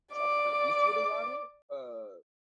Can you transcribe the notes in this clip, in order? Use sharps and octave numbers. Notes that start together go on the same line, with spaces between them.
D5 D6